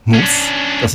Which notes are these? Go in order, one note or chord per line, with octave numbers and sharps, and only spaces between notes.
C#4 D4